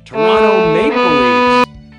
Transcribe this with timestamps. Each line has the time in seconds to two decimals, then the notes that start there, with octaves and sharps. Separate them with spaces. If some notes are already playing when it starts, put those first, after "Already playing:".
0.15 A3
0.92 B3